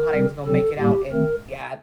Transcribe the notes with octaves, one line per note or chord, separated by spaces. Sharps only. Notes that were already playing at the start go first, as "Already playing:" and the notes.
Already playing: A#4
C3 G3 C4
C3 F#3 C4 A4
A2 G3 A#3 G4
D#3 A3 C4 A#4